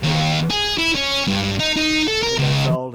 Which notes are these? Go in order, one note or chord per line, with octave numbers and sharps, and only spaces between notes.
D#2
G#4
E4
C#4
G2
D#4
D#4
A4
A#4
C#2